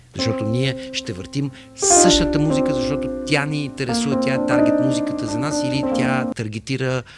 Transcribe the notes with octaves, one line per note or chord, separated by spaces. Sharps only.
C4
G4
F4
D#4
D4
C4
A#3
C4
D4
D4
D#4
D4
D4
D4
C4
A#3
C4